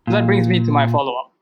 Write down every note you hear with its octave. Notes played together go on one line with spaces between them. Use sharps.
A#2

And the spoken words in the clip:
That brings me to my follow up.